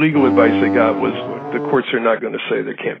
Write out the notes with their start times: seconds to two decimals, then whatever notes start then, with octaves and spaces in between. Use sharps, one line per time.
0.14 G2
0.93 G2
1.01 A#2
1.10 B2
1.25 C#3
1.42 D3